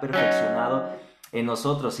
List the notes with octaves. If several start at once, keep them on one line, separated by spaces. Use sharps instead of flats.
F#3 C#4 D#4